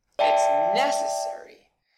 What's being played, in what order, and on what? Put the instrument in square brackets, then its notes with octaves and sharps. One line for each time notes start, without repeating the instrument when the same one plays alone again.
[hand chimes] D5 E5 G5 A5